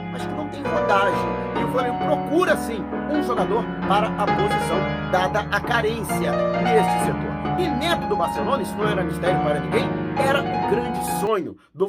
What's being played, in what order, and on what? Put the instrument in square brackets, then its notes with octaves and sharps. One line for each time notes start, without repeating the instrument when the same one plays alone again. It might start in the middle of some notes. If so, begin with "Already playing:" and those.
Already playing: [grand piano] A#1 G#2 F3 G#4
A#1 G#2 F3
B1 B2 A#3 B4
D5
B4
B1 B2 A#3
F#2 D3 F#3 A#5
F#5
F#2 D3 F#3 F#5
D2 D3 G#3 B3
D2 D3 G#3 B3
F#4
F#1 F#2 F3
F#1 F#2 F3
D#2 D3 G#3 G#4
G#4
G#4
A#4
D#2 D3 G#3 D5
F1 D#2 D3 G#5
F1 D#2 D3
A#1 A#2 F3 A#3 F5
D5
D#5
D5
A#1 A#2 F3 A#3 F5
F#5
A#5
G#5
D#2 D3 G#3
D#2 D3 G#3 F#5
G#5
G#1 F#2 F3 G#3 G#5
G#5
G#5
A#5
G#1 F#2 F3 G#3 G#5
D#2 D3 F3 A#3
D#2 D3 F3 A#3 F#5
A#1 G#2 D#3 F#3 A#3
A#1 G#2 D#3 F#3 A#3 G#5
F5
F#5
G#5
D2 D3 F3 B3 A#5
G#5
F#5
G#5
D3 F3 B3 G#5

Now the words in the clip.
mas que não tem rodagem. E o Flamengo procura, sim, um jogador para a posição, dada a carência neste setor. E Neto do Barcelona, isso não era mistério para ninguém, era o grande sonho do